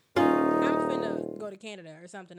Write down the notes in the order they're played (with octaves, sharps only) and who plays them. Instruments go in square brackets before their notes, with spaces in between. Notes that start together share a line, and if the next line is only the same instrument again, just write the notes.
[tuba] D#1 [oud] C#4 [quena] D#4 [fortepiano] F4